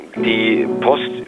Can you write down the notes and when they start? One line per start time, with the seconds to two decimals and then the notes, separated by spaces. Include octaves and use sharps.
0.16 B2 F#3 A3
0.65 B2 F#3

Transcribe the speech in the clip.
Die Post